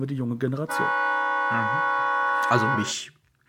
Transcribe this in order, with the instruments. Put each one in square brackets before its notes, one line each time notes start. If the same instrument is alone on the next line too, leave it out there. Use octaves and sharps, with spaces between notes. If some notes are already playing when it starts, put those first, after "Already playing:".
[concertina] C#4 D#4 B4